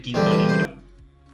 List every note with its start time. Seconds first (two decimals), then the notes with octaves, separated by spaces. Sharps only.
0.14 E2 D3 G3 C4
0.31 B4
0.49 C5